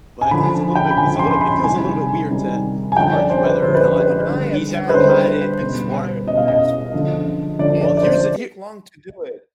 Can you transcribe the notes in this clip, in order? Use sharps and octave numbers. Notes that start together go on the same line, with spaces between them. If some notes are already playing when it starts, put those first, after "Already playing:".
G#5
D3 F3 B5
G5
B5
D3 F3 G#5
C6
C6
B5
C3 D#3 G3 G#5
C3 D#3 G3
G#5
D3 F3 G5
D5
C5
B4
D3 F3 C5
B4
B4
D3 G3
B4
D3 G3 C5
B2 G3
B2 G3 D#5
F5
D#5
D3 F3
D3 F3 D5
D5
D5
C5